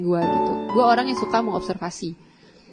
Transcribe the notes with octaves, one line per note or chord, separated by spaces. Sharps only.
F#2 F#3 A3 D4 A5
B5
C6